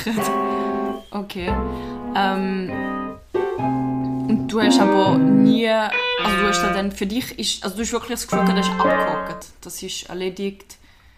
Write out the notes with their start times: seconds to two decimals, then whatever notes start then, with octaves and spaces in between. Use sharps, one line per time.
0.17 G#3 A3 C4 F#4 G4 C#5
1.47 C2 G#3 A3 B3 F4 A4
2.68 D3 G3 C4 D#5
3.34 F#4 G4 A4 C5 F#5
3.58 D2 C3 G#5
4.61 A#3 C4 C#4 F4 C#5 D#5
4.80 B3 D#4 G4 D5
5.05 C3 D#3 E3 C4
5.93 B4
6.19 F3
8.33 F#3 G4 A4 C5
8.84 C#4 D5 D#5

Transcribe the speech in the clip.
Ja. Okay. Ähm, und du hast aber nie, also du hast da dann für dich, ist, also du hast wirklich das Gefühl gehabt, das ist abgehakt, das ist erledigt.